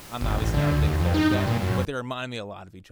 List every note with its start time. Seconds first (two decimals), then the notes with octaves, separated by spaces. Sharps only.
0.21 G1
0.37 A1
0.54 D3
0.71 D2
0.85 D#2
1.00 F2
1.14 D#4
1.32 G2
1.47 A#2
1.62 F#2